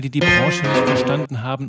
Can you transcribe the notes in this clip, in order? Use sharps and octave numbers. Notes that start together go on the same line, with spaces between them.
F3
G#2
B2
B2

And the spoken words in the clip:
die die Branche nicht verstanden haben.